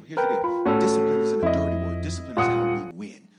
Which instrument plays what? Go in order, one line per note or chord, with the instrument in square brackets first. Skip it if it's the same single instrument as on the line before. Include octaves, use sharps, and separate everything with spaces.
[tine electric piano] A#4 B4 G5
[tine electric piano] F4 [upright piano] B5
[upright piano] A2 C#4 [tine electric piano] F#4 A4
[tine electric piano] F2 [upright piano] E4 D#5
[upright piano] D#1 F#5 D#6 [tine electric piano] F4